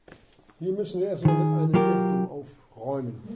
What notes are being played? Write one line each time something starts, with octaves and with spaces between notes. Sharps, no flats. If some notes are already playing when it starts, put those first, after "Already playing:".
D#3 G#4
F#3 F4 G4 A#4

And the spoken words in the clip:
Hier müssen wir erstmal mit einem Irrtum aufräumen.